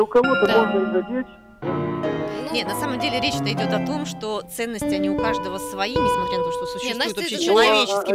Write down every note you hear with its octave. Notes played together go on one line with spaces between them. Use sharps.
G3 F6 F7
A3
F#2 A#2 D3
D#3 C#4 G#4 D#5
A1 B3 B5
F5
C#3
F2 C5 E5 G5
D4
B4
B4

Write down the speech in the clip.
У кого-то Да. можно и задеть. э, Ну, Не, на самом деле речь-то идет о том, что ценности, они у каждого свои, несмотря на то, что существуют Настя, это общечеловеческие.